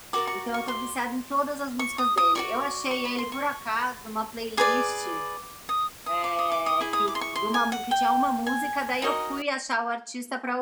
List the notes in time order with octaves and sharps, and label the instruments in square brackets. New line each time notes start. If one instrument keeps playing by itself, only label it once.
[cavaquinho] F#4 A#4 D5 D6
C#6
C#6
C6
C#6
D#6
D#6
F#4 A#4 D5 C#6
C#6
B5
C6
C#6
G#4 B4 D5 D6
D#6
D#6
D6
D#6
D6
D#6
E4 G#4
D#6
D6
C6
C#6
C6
G#5
F#5
G5
G#5
D#4 F#4 A#4 D#5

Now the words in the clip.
Então eu tô viciada em todas as músicas dele. Eu achei ele por acaso numa playlist é, que, de uma, que tinha uma música, daí eu fui achar o artista pra